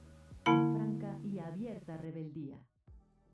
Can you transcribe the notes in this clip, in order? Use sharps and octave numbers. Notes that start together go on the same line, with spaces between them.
D3 A#3 E4 B5